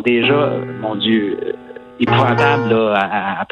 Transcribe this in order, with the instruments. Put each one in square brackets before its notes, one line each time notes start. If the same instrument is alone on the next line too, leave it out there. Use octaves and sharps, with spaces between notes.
[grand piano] B2 G4
A#2 G#4
A#4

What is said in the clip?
déjà, mon Dieu, épouvantables là,